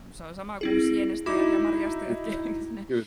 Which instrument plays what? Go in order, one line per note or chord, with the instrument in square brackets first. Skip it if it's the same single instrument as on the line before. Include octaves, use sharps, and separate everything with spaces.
[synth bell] C4 E4 G#4
[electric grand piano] D#4 E4 [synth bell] F#4 D6